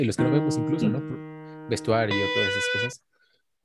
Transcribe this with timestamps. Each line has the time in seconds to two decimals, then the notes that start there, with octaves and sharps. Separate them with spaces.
0.18 D#3
2.11 B4